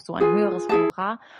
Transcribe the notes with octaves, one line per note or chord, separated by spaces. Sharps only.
F4 G#4 B4 G#5
E4 G#4 B4 A5